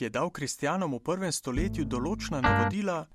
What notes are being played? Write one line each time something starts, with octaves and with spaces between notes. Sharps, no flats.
G#1 A3
G2 G#3 A#3 D4